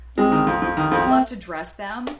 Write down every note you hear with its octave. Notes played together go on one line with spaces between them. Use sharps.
G#3 C4
D#3
F2
F2
D#3
F2
C4